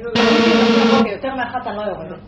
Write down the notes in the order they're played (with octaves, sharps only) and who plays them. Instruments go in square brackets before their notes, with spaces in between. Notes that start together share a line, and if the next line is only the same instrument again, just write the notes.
[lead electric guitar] A3 A#3